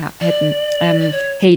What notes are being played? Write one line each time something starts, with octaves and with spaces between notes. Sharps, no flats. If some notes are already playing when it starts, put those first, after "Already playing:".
D5
D5
C#5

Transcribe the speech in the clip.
hätten, ähm, hey,